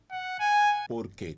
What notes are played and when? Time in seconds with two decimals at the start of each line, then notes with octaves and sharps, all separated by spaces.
0.11 F#5
0.40 G#5